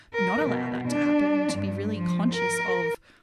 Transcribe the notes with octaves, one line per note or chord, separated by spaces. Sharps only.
A#4
B2
D4
G2
F3
A#4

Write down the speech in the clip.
not allow that to happen, to be really conscious of